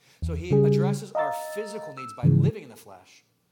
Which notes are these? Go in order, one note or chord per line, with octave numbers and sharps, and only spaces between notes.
E2
C#3 G3 G#4
D#5 F5 A#5 E6 A6
E6
G#2 C#3 E3 F3 G#3